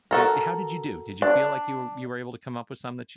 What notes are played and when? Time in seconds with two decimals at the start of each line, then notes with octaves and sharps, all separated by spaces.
0.11 F#4 A4 A#4
1.22 D4